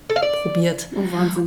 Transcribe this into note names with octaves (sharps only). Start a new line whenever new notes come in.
A4
F5
D5